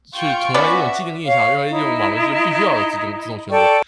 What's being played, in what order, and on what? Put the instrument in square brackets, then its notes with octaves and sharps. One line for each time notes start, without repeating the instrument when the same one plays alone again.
[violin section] F4 G5 C#6
[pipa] B3 C#4 D5 [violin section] F#4 E5
[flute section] C#5 F5
D#4 E4
A4 D5 G5 C#6